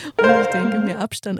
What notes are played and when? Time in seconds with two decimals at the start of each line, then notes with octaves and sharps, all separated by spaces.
0.19 A#4
0.24 C5
0.29 F5